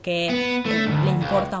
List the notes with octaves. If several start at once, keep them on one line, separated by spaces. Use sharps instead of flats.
B3
A3
D2 G#2
C#2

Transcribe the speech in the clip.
que eh, le importa